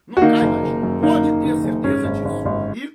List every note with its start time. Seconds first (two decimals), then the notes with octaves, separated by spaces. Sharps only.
0.17 F#4
0.22 D#3 A#3 D#4
0.42 F#1
0.62 F#1
0.83 F#2
1.03 D#3 A#3 D#4
1.23 D#3
1.44 D#3
1.64 F#1
1.84 G#2 C#4
2.05 G#1
2.25 G#1
2.46 G#1